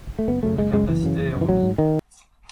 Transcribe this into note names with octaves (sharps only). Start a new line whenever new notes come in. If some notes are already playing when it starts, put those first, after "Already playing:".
A3
F#1 B3
F#2 C#3 A3
F#1 G#3
F#2 C#3 G#3
F#1 E3
F#2 C#3
F#1
F#2 C#3
E3
A1 F#3
G#2
D#3